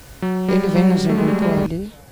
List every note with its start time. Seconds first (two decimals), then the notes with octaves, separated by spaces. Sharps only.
0.22 F#3
0.48 G3
0.75 F#3
1.09 A3
1.18 G#3
1.28 G3
1.42 G3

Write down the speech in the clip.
Ele veio nos encontrou ali,